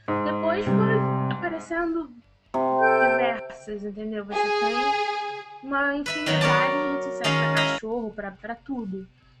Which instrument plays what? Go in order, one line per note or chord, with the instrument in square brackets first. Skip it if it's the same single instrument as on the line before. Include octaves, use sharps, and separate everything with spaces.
[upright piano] G#2
[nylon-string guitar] C3 G3
[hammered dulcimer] C3
[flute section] A4 G5 G6
[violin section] G#4
[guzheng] B4 E5 B5
D#3 F#3 B3
A#4 C#5 D5 A5
D#3 G#3 C#4 D#4 D#5 F5
E4 D#5 F5 A#5 B5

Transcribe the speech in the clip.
Depois foi aparecendo diversas, entendeu? Você tem uma infinidade de redes sociais para cachorro, para tudo.